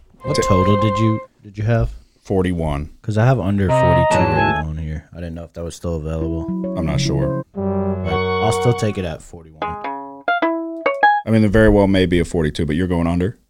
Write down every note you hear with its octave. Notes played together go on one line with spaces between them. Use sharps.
C5 C6
C3 D#5 A#5
E2 G#2 F#3 A5
A3 G#5
E4
F#3
C#5
F3
C#3
E4
C5
F#2 G3
A#4 F#5 C#6
G#3
C#3
F5
E4
C#5
G#5